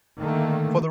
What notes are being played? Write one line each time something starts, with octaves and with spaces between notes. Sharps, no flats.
D3 D#3 A3 A#3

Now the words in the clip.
For the